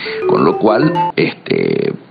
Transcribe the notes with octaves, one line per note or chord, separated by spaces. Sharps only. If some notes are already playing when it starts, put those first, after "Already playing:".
A4
F#4
G4
G5
F4
E3
A5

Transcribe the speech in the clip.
con lo cual este,